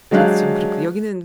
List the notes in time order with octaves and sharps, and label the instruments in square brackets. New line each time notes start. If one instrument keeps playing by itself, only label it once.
[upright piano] F#3 G#3 D4 G4 F5 F#6